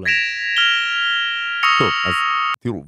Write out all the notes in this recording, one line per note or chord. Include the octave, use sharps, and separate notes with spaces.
G#6 A#6 B6 D7 E7 F7
F6 F7 G7
C#6 D#6 E6 A#6 C#7 F7